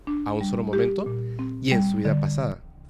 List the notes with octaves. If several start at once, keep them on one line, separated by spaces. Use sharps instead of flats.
D4
G3
G4
A#2
C4
G3
D3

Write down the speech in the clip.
a un solo momento, y en su vida pasada